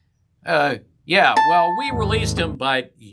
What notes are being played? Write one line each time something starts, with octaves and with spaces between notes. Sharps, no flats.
A5
G#1 D#2 G#2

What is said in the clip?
Uh, yeah, well, we released him, but